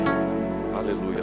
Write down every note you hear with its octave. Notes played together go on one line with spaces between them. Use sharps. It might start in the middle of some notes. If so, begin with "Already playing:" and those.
C#4